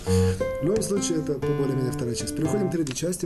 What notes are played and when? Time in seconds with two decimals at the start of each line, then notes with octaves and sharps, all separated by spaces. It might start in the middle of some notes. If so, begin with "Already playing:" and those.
0.06 F#2
0.40 C5
0.96 C4
1.42 D3
2.20 D4
2.45 C3